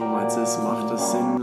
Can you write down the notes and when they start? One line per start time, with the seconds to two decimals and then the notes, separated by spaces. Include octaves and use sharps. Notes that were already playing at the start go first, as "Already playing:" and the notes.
Already playing: F#3 G4 A#4 D5
0.14 A#2 A#3
0.98 C#3 G3 A#3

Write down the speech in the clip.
wo man jetzt ist. Macht mhm. es Sinn?